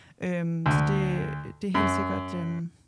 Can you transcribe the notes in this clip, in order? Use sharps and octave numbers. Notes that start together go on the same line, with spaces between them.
D2
F#2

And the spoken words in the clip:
Øhm, så det, det er helt sikkert øhm,